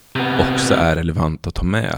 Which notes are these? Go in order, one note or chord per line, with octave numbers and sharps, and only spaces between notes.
C3 B3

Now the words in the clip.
också är relevant att ta med.